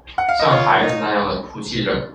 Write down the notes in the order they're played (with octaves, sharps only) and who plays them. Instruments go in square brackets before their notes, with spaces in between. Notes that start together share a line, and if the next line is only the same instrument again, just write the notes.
[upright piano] F#5
F5
D#5
[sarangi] F4 [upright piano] C#5
[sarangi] D#4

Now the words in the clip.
像孩子那样的哭泣着，